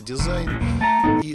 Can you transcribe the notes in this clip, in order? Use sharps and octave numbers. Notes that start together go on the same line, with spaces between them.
F1
A1 A#2
B1 E2 A#3
A3 A5 A#5
G#1 A2 B3 D#4 A4